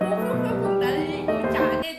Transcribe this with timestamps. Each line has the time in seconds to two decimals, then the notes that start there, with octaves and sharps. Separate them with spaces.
0.01 F#3 D#5
0.11 D#5
0.17 A3 B4
0.33 B2
0.49 C2
0.65 G3 G4
0.81 E2
0.96 D#3
1.12 E2
1.28 A3 D#5
1.44 D#2 C5
1.60 D#3 C5